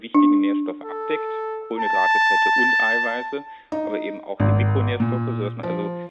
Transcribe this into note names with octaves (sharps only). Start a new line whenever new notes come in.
D4
A4
A5
D#4
G#1
A#2
F3